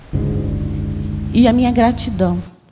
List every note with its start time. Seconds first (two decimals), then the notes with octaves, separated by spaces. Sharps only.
0.13 F#1 C#2 G#2 D3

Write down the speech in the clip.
E a minha gratidão,